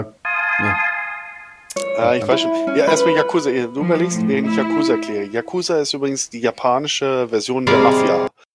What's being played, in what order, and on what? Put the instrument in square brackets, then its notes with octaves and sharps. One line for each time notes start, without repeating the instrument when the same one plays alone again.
[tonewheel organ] F5 G#5 A5 C6 D#6
[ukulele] C#5
E4
C#4
B4
[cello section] F3
A2
E4
[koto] C3 G3 G#3 D5 F5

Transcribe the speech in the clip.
äh, nee, Äh, ich weiß schon. Ja, erstmal Yakuza. Du überlegst, wer ich Yakuza erkläre. Yakuza ist übrigens die japanische Version der Mafia,